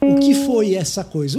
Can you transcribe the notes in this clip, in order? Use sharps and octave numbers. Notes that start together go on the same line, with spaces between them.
C#4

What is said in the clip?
O que foi essa coisa?